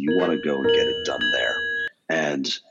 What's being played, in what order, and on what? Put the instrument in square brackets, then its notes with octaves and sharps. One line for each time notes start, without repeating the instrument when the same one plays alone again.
[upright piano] A#4 [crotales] G#6 F#7
[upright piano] A#4 [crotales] G#6 F#7
[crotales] G#6 F#7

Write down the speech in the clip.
You want to go and get it done there, and